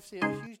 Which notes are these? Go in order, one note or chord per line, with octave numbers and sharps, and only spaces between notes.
C#3 G#3 D#4 G#5 C6